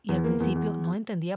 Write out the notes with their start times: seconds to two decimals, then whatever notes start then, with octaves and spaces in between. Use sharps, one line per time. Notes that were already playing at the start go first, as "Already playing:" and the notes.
0.09 E2
0.24 A#3
0.40 E2
0.55 E2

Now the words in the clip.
y al principio no entendía